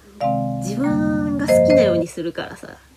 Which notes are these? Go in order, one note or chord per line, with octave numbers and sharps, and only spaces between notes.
C3 D#3 G#3 C4 D5 F5
F2 D3 G3 A#3
G2 F3 A#3 C5 D#5
C5 D#5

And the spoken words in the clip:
自分が好きなようにするからさ